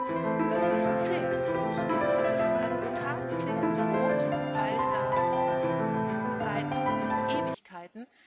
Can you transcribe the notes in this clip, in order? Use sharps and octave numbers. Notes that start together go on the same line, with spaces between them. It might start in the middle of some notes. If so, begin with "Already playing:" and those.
Already playing: C4 B5
E3
C5
A3
C4 E4
F3
F4
A3
C3 F4
F3
G4
C4
F4
C4 G4
E3
G4
A3
C3 F4
G3 E4
D5
C4
A2 E5
F3 E5
B3 B4
B3 F4
B3 G4
F4
B2
C4
E3
A3
F4
E3 E4
A3 F4
C4 C5
D3 D5
G3
F5
C4
C3 A5
G3
C6
C4 B5
C3
B5
F3 A5
C4 G5
C3
E3
A3
A2
G3
B3
D3 F5
G3 F5
C4 G5
A2 B5
G3
A5
C4
E3